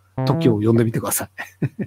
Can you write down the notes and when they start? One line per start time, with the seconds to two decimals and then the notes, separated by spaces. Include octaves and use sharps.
0.18 C3
0.34 E3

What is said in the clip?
TOKIO を呼んでみてください。